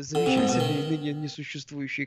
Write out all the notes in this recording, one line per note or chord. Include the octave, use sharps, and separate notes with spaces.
D3
C3
G#2
B2
D#3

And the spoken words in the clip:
замечательной ныне несуществующей